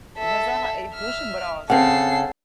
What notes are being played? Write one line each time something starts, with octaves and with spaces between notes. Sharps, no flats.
A4 E5
E5 F6
C#3 C4 A4 F#5 C7